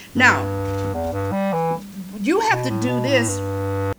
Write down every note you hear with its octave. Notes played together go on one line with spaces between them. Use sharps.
G2
E2
G2
G3
E3
B2
A2
B2
A2
G2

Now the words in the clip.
Now, you have to do this